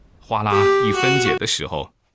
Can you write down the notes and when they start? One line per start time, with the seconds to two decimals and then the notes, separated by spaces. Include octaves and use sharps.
0.51 G4
0.94 F#4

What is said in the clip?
哗啦一分解的时候，